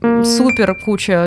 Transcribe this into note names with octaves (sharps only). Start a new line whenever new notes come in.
A#3
D7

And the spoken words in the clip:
супер куча.